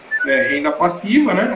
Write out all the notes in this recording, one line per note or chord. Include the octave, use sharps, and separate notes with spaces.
A6
F#6
G#6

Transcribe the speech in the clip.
é, renda passiva, né?